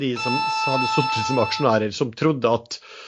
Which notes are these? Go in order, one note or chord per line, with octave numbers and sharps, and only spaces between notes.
A5 E6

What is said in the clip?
de som hadde sittet som aksjonærer, som trodde at